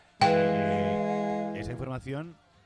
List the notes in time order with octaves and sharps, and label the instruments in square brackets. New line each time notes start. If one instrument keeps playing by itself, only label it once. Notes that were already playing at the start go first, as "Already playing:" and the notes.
[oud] E3 [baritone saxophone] G#3 [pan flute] F5 [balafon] G5